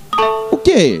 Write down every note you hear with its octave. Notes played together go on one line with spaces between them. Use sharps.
D#6
A4 E5 A5 C#6